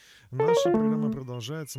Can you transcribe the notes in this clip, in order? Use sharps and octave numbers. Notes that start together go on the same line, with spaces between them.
A4
A#4
C#5
F4
A3